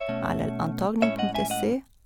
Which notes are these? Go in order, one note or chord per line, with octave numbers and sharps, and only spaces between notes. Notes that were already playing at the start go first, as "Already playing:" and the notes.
Already playing: C#5 E5
B2 A3 C#4
A2 G#3 C#4 C#5 E5
D#5 F#5
E5 G#5
D#5 F#5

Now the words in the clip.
على الانتاغني.se